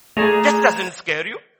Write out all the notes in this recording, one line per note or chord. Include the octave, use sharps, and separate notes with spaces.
A#2 A3 G#4 D5 A#5 G#6 E7 F7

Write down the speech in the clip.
Death doesn't scare you.